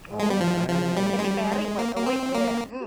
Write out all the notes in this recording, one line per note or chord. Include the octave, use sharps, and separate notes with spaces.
G#3
G3
F3
F3
G3
G#3
G3
G#3
A#3
A#3
C4
A#3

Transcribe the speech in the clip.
Katy Alright. Perry, wide awake. Iya.